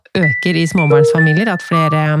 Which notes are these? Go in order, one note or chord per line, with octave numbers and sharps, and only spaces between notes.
B6
D7
A#4
A6
D6